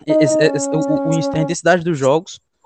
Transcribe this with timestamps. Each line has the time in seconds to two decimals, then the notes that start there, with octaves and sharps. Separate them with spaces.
0.10 D#4
0.26 D#4
0.43 C#4